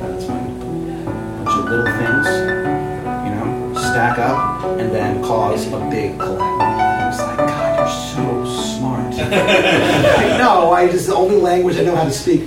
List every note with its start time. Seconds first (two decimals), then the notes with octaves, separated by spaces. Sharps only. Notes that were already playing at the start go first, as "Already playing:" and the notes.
Already playing: F#3
0.28 B2
0.68 E3
1.07 A2
1.46 A3 D6
1.67 F#6
1.86 A2 A6
2.06 F#6
2.26 F#3 A6
2.48 A6
2.65 D3
3.05 B3
3.45 B2
3.76 E6
3.83 B3 F#6
4.11 E6
4.24 D3
4.32 B5
4.36 D6
4.63 F#3
5.02 B2
5.42 A3
5.81 D3
6.20 F#3 E6
6.40 B5
6.59 A2 A5
6.79 F#5
6.99 B3 F#5
7.19 D5
7.38 D3 D5
7.59 E5
7.78 B3 D5
8.17 B2
8.58 A3
8.97 B2
9.36 F#3 B4
9.76 A2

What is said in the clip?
That's when a bunch of little things, you know, stack up and then cause a big calamity. Was like, God, you're so smart. like, no, I just the only language I know how to speak.